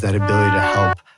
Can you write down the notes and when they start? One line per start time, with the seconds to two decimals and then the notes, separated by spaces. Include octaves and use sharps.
0.21 D4
0.62 F#4